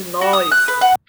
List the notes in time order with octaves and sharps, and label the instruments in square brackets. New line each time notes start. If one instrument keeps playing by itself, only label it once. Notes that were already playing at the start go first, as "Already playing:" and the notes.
[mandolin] F#4
D#6
F#6
B4
F#5